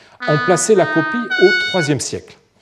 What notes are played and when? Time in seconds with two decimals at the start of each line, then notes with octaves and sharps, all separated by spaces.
0.21 B3
0.76 D#4
1.31 F#5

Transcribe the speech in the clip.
ont placé la copie au IIIe siècle